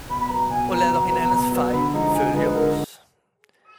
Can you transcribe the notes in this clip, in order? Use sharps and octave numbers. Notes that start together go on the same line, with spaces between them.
B2 B5
B5
F#3 B3 A#5
B2 G#5
F#3 B3 A#5
B2
F#3 B3
B2
F#3 B3
D3 B5
F3 G#3 D#4 A#5
D3 G#5
F3 G#3 D#4 B4
D3 A#4